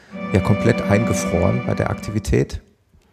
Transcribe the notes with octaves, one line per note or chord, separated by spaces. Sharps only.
E2 A2 F#3 G3 B3 D5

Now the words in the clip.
ja komplett eingefroren bei der Aktivität.